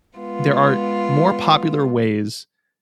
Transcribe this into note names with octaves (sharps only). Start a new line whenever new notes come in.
G#3 B3 F4